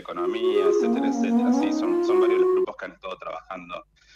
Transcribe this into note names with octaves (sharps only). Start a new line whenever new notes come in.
F4
F#4
F4
F#4
G#4
F4
A#3
B3
C#4
A#3
A#3
B3
C#4
D#4
F4
F#4
F4
F#4